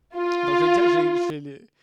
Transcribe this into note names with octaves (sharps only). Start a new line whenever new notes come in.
F4